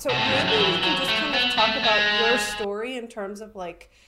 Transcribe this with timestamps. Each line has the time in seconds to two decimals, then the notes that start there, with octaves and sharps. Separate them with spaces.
0.10 B2
0.18 A2
0.26 G#2
0.33 F#2
0.48 F#3
0.58 E3
0.84 F#3
1.09 A3
1.34 B3
1.58 A3
1.84 G#3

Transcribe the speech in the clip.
So maybe we can just kind of talk about your story in terms of like